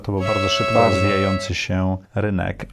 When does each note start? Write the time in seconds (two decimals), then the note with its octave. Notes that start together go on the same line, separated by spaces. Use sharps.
0.19 C#5 E5